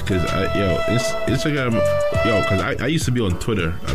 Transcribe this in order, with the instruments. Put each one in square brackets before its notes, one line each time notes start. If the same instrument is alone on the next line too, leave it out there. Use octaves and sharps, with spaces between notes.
[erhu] E5
D5
E5